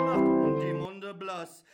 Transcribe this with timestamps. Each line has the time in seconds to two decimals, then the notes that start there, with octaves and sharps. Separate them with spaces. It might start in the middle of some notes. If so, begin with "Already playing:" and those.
Already playing: E3 C5 C6
0.13 G3 C4 E4
0.43 D3